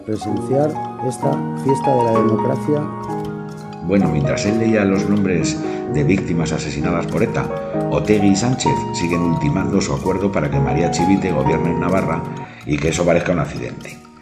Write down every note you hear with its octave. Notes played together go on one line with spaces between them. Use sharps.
F#5
A#2 F#3 A#3 G#5
F#5
G#5
G#5
D#3 A#3 A#5
A#5
G#5
A#5
A#2 G#3 C#6
A#5
D#3 G#3 G#5
A#2 F#3 A#3 F#5
D#5
F#4
D#3 G#3
D#4
D#4
F#4
A#2 A#3 F#4
A#4
D#3 G#3
A#4
C#5
D#3 G#3 D#5
F#5
A#2 G#3 A#5
C#6
A#2 G#3
A#5
C#3 A#3 G#5
F#5
F#5
G#5
C#3 F#3 A#3 A#5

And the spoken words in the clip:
presenciar esta fiesta de la democracia. Bueno, mientras él leía los nombres de víctimas asesinadas por ETA, Otegui y Sánchez siguen ultimando su acuerdo para que María Chivite gobierne en Navarra y que eso parezca un accidente.